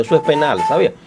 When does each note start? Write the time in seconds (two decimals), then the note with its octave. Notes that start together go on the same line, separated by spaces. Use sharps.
0.08 A5
0.24 A5
0.33 A#5
0.57 A5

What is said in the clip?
Eso es penal, ¿sabía?